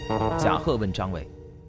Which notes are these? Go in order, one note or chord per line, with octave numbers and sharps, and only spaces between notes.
A2
A2
E3
D#3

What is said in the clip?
贾贺问张伟。